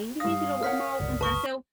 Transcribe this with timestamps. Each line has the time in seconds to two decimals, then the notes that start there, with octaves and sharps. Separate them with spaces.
0.20 G2 F5 D#6 A#6
0.63 A#4 C#5 F#5 F6 B6
1.00 G1 C#2 D5
1.21 B4 A5 C#6 D#6 F6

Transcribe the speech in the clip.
indivizilor urmau un traseu